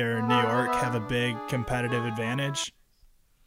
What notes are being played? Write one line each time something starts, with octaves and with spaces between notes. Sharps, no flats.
B3
B3 A4
B4
B3
C5
B3 E5
D4
D4
D4
G#4
G#4
G#4
A3 G#5
A3
E4
E4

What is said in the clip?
or New York have a big competitive advantage?